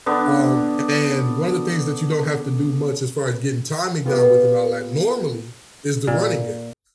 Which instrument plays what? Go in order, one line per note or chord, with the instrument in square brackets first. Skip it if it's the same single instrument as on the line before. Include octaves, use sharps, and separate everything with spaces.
[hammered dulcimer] D3 B3 D4
[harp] B3 F4 G4
[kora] A#2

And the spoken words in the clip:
Um, and one of the things that you don't have to do much as far as getting timing down with and all that normally is the running game,